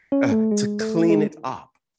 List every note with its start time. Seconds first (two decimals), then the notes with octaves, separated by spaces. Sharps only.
0.12 C#4
0.32 A3
0.51 G#3
0.80 A3
1.10 G#3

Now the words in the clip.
uh, to clean it up.